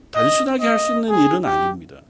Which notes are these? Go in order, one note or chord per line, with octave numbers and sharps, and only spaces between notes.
D#5
D#5
G#4
G4